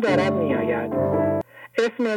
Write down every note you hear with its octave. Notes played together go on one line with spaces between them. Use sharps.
G2 D3 A3 D4 G4
E4 A4
G2 D3 G3 D4 C5 E5
E4 A4